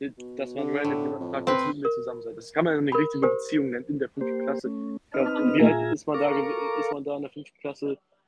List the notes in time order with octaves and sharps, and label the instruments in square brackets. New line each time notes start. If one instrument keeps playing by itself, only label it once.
[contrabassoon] B2
D3
[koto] A2
[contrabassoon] F2
[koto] C4 B4
[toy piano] A#4
A#4 B5
G4 A#4 C5
[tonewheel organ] A#3 G4 C5
A3 C#4
C4 D#4 B4 D#5 F6
A#2 F4 G#4 E5 G#5 A#5
A4 A#4 F5 A#5 C#6 D6